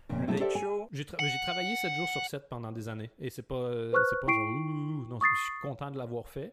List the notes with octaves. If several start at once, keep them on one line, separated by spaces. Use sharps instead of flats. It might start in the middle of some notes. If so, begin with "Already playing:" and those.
F2 A#2 C#3
B2 F#3 A3 E4 A4
G4 A4 A#4 C5 D5 E5
G#5
F#5
B4 C5 C#6 F6 F#6
E4 G5 C#6 C7 D7
C#6 D#6 A6 C7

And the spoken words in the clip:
le Late Show. J'ai tra- j'ai travaillé 7 jours sur 7 pendant des années. Et c'est pas, euh, c'est pas genre, ouh, non, je suis content de l'avoir fait